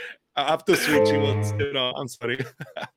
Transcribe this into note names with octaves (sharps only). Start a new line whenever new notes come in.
G#2 A4 C5